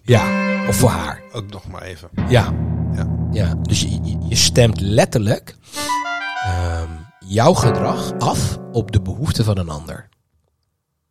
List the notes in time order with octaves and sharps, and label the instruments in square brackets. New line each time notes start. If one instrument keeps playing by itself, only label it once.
[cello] G3 C5
[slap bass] E2 A#2 D#3 G#3
[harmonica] D4
B5
F5
G5
F#5
[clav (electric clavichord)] C3 F#3 G3 F4 F#4 A4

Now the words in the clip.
Ja, of voor haar. Ook nog maar even. Ja. Ja. ja. Dus je, je- je stemt letterlijk ehm, jouw gedrag af op de behoeften van een ander.